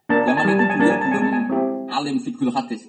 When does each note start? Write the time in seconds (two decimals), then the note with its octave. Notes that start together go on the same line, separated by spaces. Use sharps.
0.09 A#3 D4 A5
0.28 G#5
0.37 A5
0.45 G3 G#5
0.59 A5
0.70 G#5
0.79 A#3 D4 A5
0.90 G#5
1.01 A5
1.11 G#3 G#5
1.22 A5
1.33 G#5
1.50 C4 E4 G4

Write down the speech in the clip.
Zaman itu beliau belum alim fikul hadis.